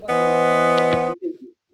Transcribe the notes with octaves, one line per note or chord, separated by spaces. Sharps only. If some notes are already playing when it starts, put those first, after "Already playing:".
E3 B3 C5 D#5